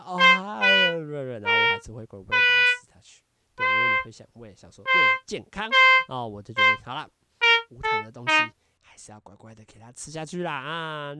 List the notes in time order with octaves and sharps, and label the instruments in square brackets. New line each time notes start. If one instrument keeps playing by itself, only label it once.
[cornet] C5
B4
A#4
B4
C5
C5
C5
C5
A#4
A4
D#4